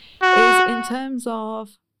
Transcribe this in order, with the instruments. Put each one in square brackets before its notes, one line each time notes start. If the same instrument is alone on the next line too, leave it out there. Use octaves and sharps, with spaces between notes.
[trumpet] F#4